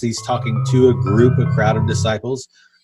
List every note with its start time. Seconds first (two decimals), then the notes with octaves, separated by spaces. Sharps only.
0.18 A2
0.30 C3
0.44 C3
0.56 B2
0.69 G2
0.82 G2
0.94 A2
1.07 C3 E3
1.19 B2 D#3
1.46 A2
1.58 F#2
1.70 G2